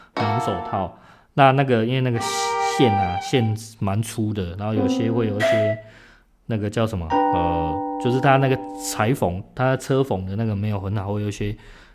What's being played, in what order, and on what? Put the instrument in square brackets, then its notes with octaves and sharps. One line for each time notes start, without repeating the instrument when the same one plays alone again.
[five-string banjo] A#3 F#4 [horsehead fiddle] E4 A4
[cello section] G4 A#4
[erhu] G5
[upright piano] B3 C4
[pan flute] E5
[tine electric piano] D4 B4 G5 A#5